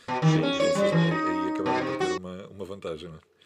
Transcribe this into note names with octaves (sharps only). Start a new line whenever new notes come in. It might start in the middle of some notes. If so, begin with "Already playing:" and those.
B2
D#3
C#4
C#5
G3
E3
D#4
B2
C3
F#4